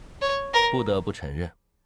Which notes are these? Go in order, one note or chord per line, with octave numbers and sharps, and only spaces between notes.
C#5
A#4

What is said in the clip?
不得不承认，